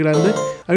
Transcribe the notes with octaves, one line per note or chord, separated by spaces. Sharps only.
D3 F3 A3 A4
A#4
C5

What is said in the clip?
grande, hay